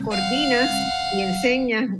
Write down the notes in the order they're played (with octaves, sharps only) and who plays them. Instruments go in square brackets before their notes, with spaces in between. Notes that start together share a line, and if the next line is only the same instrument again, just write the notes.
[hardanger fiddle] F5 F#5